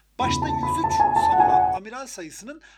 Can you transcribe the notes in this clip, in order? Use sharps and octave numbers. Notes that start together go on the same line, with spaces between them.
E2 C#3 E3 B5
A5
B5
A5
G#5
A5
F#5
G#5
F#5